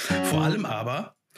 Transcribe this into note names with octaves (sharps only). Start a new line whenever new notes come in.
F#3 C#4 F#4
D#3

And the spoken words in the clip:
Vor allem aber